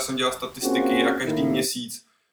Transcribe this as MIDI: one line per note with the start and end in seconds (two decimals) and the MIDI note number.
0.63 1.16 58
0.63 1.16 60
0.63 1.16 61
0.63 1.16 65
0.63 1.16 66
0.63 1.16 68
1.25 1.61 45
1.25 1.61 51
1.25 1.61 58
1.25 1.61 63
1.25 1.61 64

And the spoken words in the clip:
jsem dělal statistiky a každý měsíc